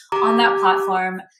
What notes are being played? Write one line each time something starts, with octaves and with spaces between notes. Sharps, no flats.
G4 A#5 D6